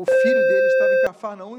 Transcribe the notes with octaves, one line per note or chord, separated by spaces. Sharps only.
C5